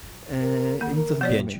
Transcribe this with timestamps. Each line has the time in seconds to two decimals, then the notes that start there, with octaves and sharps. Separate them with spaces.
0.41 A#4
0.81 D#3 A#3 F#5
0.95 A#4
1.21 F3 B3 C#5 D5